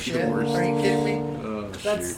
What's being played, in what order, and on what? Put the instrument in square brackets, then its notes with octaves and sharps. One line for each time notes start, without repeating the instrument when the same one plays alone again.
[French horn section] D3 A#3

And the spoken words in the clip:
be the worst. Are you kidding me? Oh That's